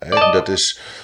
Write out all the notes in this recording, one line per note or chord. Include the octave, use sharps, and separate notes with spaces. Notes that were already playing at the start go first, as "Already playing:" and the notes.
D5 D#5 A5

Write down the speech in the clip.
Dat is,